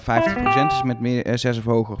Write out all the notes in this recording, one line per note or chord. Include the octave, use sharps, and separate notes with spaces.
E4
G3
B3
G4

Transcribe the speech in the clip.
50% is met meer, eh, 6 of hoger.